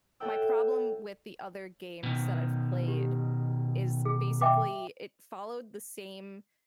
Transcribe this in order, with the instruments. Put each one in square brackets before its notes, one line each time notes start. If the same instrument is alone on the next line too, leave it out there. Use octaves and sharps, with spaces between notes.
[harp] A4 C#5 E5 F#5 G5 E6
[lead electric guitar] B2 D#3
[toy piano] G4
G#4
E5 G5 D6